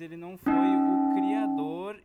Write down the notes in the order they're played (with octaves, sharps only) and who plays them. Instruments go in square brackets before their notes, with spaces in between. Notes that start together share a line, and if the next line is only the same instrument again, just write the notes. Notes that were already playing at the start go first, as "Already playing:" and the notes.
[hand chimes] C#4 D#4